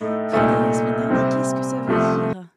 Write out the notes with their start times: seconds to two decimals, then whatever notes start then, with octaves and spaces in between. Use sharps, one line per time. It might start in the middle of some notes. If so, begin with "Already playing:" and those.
Already playing: A2 A3 D#4
0.32 C2 A#2 A3 D#4
1.10 C3 G3 C4
1.87 C2 C3 F3 A3